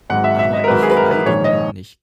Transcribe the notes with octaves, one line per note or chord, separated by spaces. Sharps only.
G#1 G#2 F#3 F#5
E5
E5
D#5
A#4
G#1 G#2 F#3 B4
G#4
B4
A#4
B4
A#1 G#2 D#3 C#5
D#5